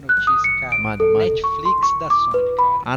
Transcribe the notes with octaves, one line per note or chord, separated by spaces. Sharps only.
F#6
D#6
C#7
D7
A4
C#6
C6
C#6
D6
B4
B5